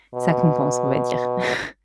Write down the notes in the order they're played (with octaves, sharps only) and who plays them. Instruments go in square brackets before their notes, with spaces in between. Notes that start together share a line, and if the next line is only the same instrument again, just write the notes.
[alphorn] B2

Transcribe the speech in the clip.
ça compense, on va dire.